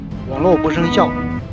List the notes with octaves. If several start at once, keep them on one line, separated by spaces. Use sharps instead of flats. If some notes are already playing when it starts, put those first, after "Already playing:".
Already playing: C#3 E3 G#3 C#4
C#3 D#4
E3 G#3 B3 C#4
E3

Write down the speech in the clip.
网络不生效。